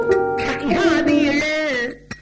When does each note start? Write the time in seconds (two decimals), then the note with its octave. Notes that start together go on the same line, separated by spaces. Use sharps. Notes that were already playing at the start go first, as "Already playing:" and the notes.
Already playing: A#4
0.09 G4
0.70 F4
0.82 E4
1.05 D4
1.17 D4